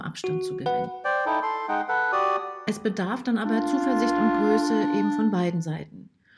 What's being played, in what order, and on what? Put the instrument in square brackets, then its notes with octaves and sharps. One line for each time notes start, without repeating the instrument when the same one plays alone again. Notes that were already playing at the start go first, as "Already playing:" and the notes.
[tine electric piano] F#4
B4 F#5
[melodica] C5 D5 G5
D#4 E4 A4 G5
A4 C6
G#3 D#4 F#5 G5
A4 B4 F#5
F#4 G4 D5 D#6
[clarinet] D4 [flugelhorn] F4